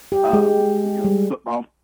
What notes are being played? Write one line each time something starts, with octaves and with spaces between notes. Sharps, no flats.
G4
G#3
G3